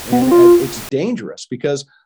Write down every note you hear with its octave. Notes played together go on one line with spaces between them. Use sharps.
B3
C4
F4